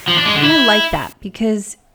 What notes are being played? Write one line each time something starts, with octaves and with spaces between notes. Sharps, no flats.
F3
D4
G#3
D3
E4